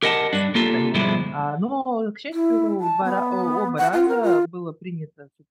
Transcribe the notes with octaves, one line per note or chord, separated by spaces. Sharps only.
G4 A#4 D#5 F#5 G#5 A5
G2 D4
A#3 F4 G4 A4
G2 B2 D3 F3 G#3 E4
E4
A5
B3
F#5
F4
A#4
F4